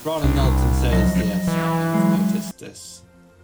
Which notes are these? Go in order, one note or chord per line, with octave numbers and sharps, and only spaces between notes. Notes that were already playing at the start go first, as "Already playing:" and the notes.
C2 D4
F3 F#3 D#5
E3
F#3 G#3